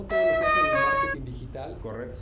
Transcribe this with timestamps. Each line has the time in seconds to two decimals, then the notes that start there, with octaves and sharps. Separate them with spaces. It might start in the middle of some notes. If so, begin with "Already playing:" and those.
0.11 E5
0.44 D#5
0.76 C#5